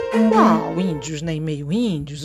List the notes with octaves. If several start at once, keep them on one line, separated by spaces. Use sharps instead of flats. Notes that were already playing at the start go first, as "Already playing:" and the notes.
Already playing: A#4 C5
A3 A#4
A3 A4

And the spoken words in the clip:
Qual índios nem meio índios?